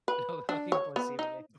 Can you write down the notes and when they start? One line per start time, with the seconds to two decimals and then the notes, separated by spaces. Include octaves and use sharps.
0.08 B4
0.49 D4
0.72 C#5
0.96 B3
1.19 D#4